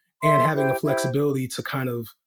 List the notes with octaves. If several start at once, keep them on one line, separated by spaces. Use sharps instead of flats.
A4 E5 C6
E4 G4 C5 G5
E4 G4 C5 G5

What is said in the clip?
and having a flexibility to kind of